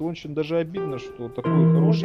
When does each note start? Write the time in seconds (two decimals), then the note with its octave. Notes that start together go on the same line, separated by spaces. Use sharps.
0.77 G4
1.44 E3 E4 A#4 C6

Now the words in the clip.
Очень даже обидно, что такой хороший